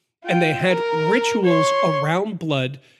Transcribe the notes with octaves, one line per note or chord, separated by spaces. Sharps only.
F4 G5
A#4
C#5 C6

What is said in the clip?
And they had rituals around blood